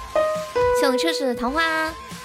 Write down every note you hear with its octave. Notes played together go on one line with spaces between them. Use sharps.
D#5
B4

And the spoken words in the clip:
谢我彻彻的桃花，